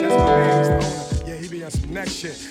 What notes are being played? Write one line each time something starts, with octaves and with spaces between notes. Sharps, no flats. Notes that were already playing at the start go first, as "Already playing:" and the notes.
Already playing: G3 E4
B3
D3
D3